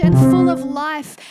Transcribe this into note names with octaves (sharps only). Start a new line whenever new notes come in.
F3
C3
C4